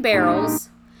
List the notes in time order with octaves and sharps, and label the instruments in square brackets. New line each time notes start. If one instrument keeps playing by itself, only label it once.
[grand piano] A#2 G#3 D4 G4 [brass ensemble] D#4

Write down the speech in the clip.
barrels